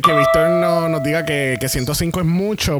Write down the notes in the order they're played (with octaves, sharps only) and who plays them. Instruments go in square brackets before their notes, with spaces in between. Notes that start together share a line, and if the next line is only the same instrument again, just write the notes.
[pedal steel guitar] E5 D6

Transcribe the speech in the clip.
que Víctor no, nos diga que, que 105 es mucho,